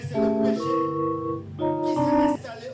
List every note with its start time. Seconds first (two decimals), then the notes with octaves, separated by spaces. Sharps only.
0.14 A3 C#4 G4 G#4 E5
0.56 E4 A#4 B4 C#6
1.59 D#4 F4 C#5 D#5 A#5
1.96 C4 D4 D#4 D5 A5 A#5